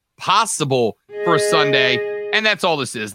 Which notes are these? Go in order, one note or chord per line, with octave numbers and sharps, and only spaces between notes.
G#4 D#5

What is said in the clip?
possible for Sunday. And that's all this is.